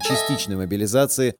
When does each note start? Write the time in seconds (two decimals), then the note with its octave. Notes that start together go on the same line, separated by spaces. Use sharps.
0.01 G#5
0.05 A4
0.10 D#5
0.14 E5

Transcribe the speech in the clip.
частичной мобилизации